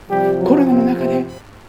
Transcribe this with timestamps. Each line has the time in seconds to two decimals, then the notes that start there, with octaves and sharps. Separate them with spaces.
0.10 C3 F3 G3 G4
0.39 F#3 F#4
0.69 C3 C4
0.98 C3 C4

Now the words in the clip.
コロナの中で